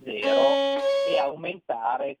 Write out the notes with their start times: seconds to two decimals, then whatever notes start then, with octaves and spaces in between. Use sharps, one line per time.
0.23 C#4
0.80 C#5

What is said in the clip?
zero e aumentare